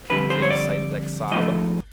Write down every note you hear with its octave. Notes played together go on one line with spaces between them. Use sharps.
F2 D3 G3 B4
C5
C#5
D5
G#2 F3 A3 D#5